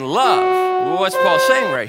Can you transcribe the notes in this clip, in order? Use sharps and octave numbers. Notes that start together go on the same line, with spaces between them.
F#4
C5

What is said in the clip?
love. What's Paul saying right